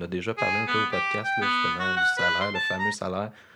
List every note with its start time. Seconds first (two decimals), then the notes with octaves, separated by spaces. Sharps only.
0.38 G#4
0.67 B3
0.92 G4
1.24 G5
1.42 B3
1.80 F#4
1.97 F#5
2.18 B4
2.41 C6
2.55 A5
2.79 A#5